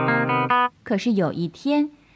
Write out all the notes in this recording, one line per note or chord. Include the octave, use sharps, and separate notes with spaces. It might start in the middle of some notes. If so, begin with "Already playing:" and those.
Already playing: C3 D#3
A#3
B3
B3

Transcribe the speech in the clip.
可是有一天，